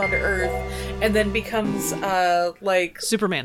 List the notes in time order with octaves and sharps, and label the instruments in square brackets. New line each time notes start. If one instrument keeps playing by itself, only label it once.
[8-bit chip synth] C2 G3 [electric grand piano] C7
[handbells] B4 E5 F#5
[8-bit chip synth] D#3 E3 G4 [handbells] C4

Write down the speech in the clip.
onto Earth, and then becomes uh like Superman.